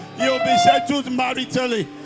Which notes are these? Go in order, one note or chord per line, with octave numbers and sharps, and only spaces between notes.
E5
F5